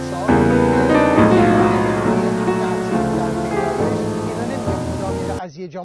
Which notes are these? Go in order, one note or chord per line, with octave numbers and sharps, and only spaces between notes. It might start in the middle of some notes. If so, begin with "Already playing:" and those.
Already playing: F2 D3 F3 C4
E2 C#3 E3 G3 A#3
B3
C4
D#4
D4
B1 A2 F3 G#3 D#4
F#4
F4
F#4
B1 A#2 F#3 A3
F#4
D2 C#3 F3 A3 F4
E4
F4
G#4
G4
A1 G#2 F3 A3 A4
F1 E2 B2
A#4